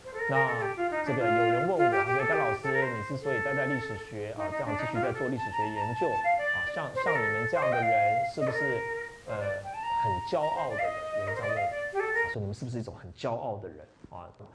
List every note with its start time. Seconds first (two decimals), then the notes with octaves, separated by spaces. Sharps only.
0.04 C5
0.14 A4
0.19 A#4
0.33 A#4
0.47 A4
0.57 A4
0.62 G4
0.77 F4
0.91 D#4
1.05 D4
1.19 F4
1.77 F4
1.91 G4
2.06 G4
2.20 A4
2.33 G4
2.63 A4
2.73 A#4
2.82 C5
3.22 A4
4.37 D#4
4.50 D#4
4.66 D4
4.79 D#4
4.94 F4
5.03 G4
5.14 A4
5.37 A5
5.52 A#5
5.62 A5
5.75 A#5
5.81 A5
5.95 A5
6.10 A5
6.24 F5
6.38 D5
6.95 C5
7.06 A#4
7.15 A4
7.54 C5
7.62 D#5
7.72 G5
7.83 F5
8.39 D#5
8.47 A4
8.54 A#4
9.26 C5
9.40 D5
9.64 G5
9.74 A5
9.83 A#5
10.41 A#5
10.55 C5
10.69 D5
10.79 F5
10.84 D#5
11.27 A#4
11.36 C5
11.42 D5
11.49 D#5
11.57 F5
11.71 D5
11.93 G4
12.00 A4
12.14 A#4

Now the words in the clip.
那这个有人问我，他说：“甘老师，你之所以待在历史学啊，这样继续在做历史学研究啊，像像你们这样的人，是不是呃很骄傲的人？”有人这样问我，啊，说你们是不是一种很骄傲的人啊？